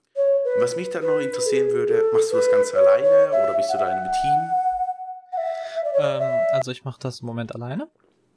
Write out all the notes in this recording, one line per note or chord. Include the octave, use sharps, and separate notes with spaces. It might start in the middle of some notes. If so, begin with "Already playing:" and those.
C#5
B4
B4
A4
G#4
A4
B4
C#5
C#5
E5
F#5
E5
F#5
F#5
E5
E5
D5
C#5
D5
E5